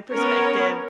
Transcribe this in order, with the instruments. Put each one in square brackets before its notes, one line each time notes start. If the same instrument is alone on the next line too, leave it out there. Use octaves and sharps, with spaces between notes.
[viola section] B3 C#4 A#4 C#5